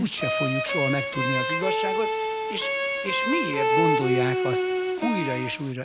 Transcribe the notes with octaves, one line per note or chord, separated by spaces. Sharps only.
D#5
C#5
C5
A4
C#5
C5
A4
F#4
D#4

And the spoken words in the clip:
úgyse fogjuk soha megtudni az igazságot, és, és miért gondolják azt újra és újra